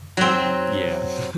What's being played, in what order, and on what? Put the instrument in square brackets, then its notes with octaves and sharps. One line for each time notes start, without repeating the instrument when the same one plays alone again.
[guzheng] F#3 C4